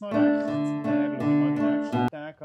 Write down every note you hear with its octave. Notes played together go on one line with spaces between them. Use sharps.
A3 D4
D3
A3 D4
D3
A3 D4
B2